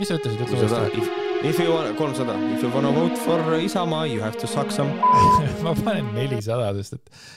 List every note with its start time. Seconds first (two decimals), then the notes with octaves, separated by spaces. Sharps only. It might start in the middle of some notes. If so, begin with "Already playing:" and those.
Already playing: G#4
0.31 F#4
0.76 F4
1.21 F4
1.65 D#4
2.10 B3
2.55 A#3
4.33 G#3
4.78 F#3
5.22 G#3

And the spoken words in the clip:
mis sa ütlesid, ütle uuesti. If, if you want, kolmsada, if you wanna vote for Isamaa, you have to suck some ma panen nelisada, sest et,